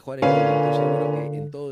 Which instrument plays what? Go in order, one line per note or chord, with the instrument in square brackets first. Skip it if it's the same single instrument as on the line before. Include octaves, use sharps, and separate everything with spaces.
[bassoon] A#2 [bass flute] D3 [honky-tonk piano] C#4 B4 [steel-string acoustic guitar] F5